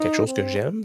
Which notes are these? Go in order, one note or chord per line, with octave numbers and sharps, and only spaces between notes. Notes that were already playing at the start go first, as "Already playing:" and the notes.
Already playing: D#4
C4